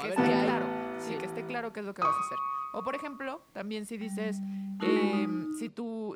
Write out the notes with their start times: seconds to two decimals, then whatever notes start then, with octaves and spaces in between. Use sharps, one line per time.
0.16 A1 B3 A5
2.02 C#6 D#6
4.01 G3
4.80 A3 D#4 E4 F#4 A#4 C#6
4.96 G#3
5.13 D#4